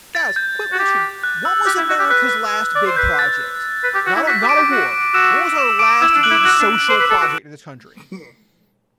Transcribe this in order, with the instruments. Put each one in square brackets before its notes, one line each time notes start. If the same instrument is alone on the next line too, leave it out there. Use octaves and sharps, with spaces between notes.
[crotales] A6
G6
[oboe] F#4
G4
[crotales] F#6
E6
[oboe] G4 [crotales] F#6
[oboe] E4
F#4
G4
[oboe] B4 [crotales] F#6
[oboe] D5
C5
[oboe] B4 [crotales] G6
[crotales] A6
[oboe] B4
G4
F#4
E4
[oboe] F#4 [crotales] B6
[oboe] G4
[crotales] D6 D7
[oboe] G4
F#4
[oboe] F#4 [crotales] E6 E7
[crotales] E6 E7
D6 D7
[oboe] E4 [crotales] E6 E7
[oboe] D4
[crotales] F#6 F#7
[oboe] E4
[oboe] F#4 [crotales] F#6 F#7
[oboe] D4
C5
B4
A4
F#4